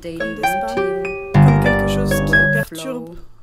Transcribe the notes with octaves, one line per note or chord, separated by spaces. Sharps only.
C#5
G5
G4
D#7
G1
A#4
D5
C#5
G#6